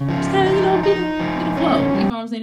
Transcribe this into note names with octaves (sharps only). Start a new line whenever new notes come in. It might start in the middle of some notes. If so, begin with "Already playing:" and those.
Already playing: C#3
F3
D#4
D#4
F3
C#4
G3